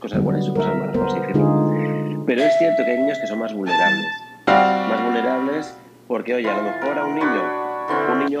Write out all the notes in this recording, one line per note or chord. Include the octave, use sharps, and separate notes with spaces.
D3 F#3 G3 B3
A#4 E5
B3 A#4 C5
D3 G#3 D#4 F4 G#4
E5
A5
G3 C4 F#4 D5 F5
E3 F4
A#4 F#5
D4 F#4 C#5 B5
D3 E3 C4 C#4